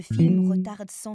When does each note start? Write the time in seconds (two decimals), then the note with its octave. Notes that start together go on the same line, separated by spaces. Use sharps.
0.11 A2
0.19 E3
0.28 F#3